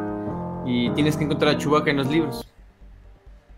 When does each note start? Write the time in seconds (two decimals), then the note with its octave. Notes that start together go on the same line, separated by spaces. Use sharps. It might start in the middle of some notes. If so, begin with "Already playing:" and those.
Already playing: G#2 F3 G#3 D#4
0.26 F1 F2 F3
0.85 F#1 F#2 D#3 G#3
1.45 F2 F3 B3 D#4
2.03 B1 B2 A#3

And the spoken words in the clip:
Y tienes que encontrar a Chewbacca en los libros.